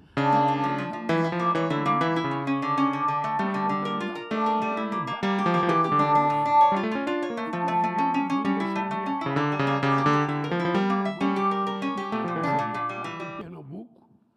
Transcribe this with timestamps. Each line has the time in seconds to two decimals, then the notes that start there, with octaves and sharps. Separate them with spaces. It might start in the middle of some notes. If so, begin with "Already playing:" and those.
0.17 C#3 D4
0.32 A#3
0.48 D4
0.64 F3
0.78 F3
0.93 F3
1.09 E3 E4
1.24 E4
1.32 F3
1.39 A#3
1.55 E3 C#5
1.70 D3 E4
1.86 D3 A#3
2.01 E3 E4
2.16 E4
2.24 C#3
2.31 C#4
2.47 C#4
2.62 D3
2.78 C#4
2.93 D3
3.08 D3
3.24 A3
3.39 G3 A3
3.54 D3
3.69 D3
3.85 A#4
4.00 F4
4.15 A#4
4.31 A3 D4
4.46 A#4
4.62 G3
4.77 E4
4.92 A#3
5.07 A#3
5.23 G3 A#3
5.39 G4
5.46 F3
5.54 A#3
5.63 F3
5.68 E3 G4
5.84 G4
5.92 D3
5.99 D4
6.15 D4
6.30 A2
6.45 D4
6.61 C#5
6.72 G3
6.76 F4
6.83 A3
6.91 C#4 F4
7.07 D4 F4
7.22 C#5
7.30 A#3
7.37 A3
7.53 F3 A3
7.68 A3
7.84 A3
7.98 C#4
8.14 C#4
8.30 C#4
8.45 G3 C#4
8.60 E4
8.76 A3
8.91 A3
9.06 C#4
9.21 C#3 E4
9.36 D3 A#3
9.52 G3
9.59 C#3
9.67 A#3
9.83 C#3 G4
9.98 A#3
10.06 D3
10.13 G4
10.28 D3 E4
10.44 A#4
10.51 F3
10.60 E4
10.65 F3
10.74 G3 A#4
10.90 A#3
11.05 E5
11.21 G3 C#4
11.36 G4
11.51 A#4
11.67 A#4
11.82 C#4
11.97 G4
12.12 A#2 A3
12.24 F3
12.28 A#2
12.36 E3
12.43 C#3 D4
12.59 A#2
12.74 A#2
12.89 G3
13.04 E3
13.20 G3